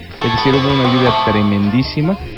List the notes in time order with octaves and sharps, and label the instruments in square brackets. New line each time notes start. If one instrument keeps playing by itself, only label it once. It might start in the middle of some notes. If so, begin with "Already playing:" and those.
[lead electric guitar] A2 [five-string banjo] A4
[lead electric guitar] B2 [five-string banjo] B4
[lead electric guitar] B2 [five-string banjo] C5
[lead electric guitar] A2 [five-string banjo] B4
[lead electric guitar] B2 [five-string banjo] C4
[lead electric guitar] C3
[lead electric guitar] B2 [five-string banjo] A3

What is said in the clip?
es decir, hubo una lluvia tremendísima.